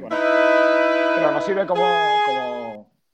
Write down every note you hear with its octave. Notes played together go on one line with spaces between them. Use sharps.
D#4 E4 B4
G#4 G#5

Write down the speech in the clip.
bueno. Pero nos sirve como, como